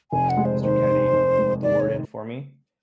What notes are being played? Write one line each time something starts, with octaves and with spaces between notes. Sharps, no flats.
F1 G#5
F#5
G#3
C5
D#2 C5
D#3
F1
G#3
D#2 D5
C#5
D#3